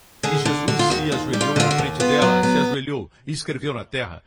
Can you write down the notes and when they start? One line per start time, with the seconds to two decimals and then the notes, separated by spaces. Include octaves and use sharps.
0.23 D3 G#4
0.45 D3
0.68 D3 F#4
0.79 F4
0.90 D#2 F#4
1.12 D#2 F4
1.33 G3
1.41 F4
1.56 D3 F4
1.71 F#4
1.78 D#2
2.00 B3 F4
2.22 F#3
2.43 B3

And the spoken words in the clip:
E Jesus se ajoelhou na frente dela, se ajoelhou e escreveu na terra.